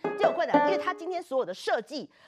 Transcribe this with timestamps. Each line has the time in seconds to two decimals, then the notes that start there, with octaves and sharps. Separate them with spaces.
0.04 G#4
0.23 E5
0.54 D4
0.68 G#4